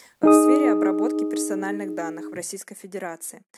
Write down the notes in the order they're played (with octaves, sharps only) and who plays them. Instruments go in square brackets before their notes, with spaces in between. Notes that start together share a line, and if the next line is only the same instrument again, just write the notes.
[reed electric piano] D#4 G#4 D#6